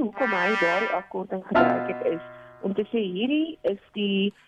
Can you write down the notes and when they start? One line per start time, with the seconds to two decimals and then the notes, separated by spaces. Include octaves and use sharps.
0.16 G3
1.55 B2 F4 E5 A5 F6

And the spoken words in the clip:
hoekom hy daardie afkorting gebruik het is om te sê hierdie is die